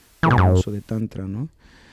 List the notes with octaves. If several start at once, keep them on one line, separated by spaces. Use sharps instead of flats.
E3
B2
F#2